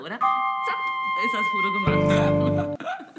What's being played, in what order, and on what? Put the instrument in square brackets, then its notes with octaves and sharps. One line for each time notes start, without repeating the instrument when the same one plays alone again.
[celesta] G5 D6 D#6 [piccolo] C6
[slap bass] G1 F3 [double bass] D4 [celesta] A4